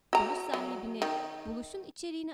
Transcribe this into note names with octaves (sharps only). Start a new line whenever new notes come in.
F#4 A#5
F#3
D#3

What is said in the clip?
buluş sahibini buluşun içeriğini